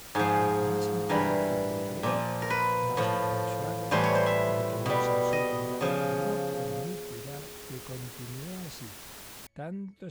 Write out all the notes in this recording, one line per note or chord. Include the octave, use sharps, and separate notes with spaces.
G#2 F3 G#4
G2 E3 G3 A#4
A#2 F3
A#4
B4
A2 F3
A2 E3 G3 C5
C#5
C5
E5
B2 G3
D#5
C#3 F3